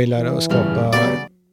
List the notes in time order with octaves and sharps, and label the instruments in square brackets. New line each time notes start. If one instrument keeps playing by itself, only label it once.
[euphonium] E3
[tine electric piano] G1 E2 F6 [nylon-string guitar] A2 C#3 G3
[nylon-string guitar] C#3 A3 F#4 [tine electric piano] F#3 G3 [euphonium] B3 [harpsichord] D5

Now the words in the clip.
gillar att skapa